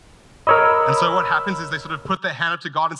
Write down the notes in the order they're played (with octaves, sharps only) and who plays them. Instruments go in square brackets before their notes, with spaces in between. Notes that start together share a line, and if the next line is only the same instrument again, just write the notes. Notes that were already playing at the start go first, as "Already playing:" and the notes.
[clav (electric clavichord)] A#4 C#5 D#5 [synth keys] B5 E6